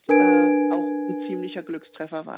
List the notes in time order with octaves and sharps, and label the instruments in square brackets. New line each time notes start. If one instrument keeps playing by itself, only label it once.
[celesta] D4 A#4 B4 G#5 G#6 D7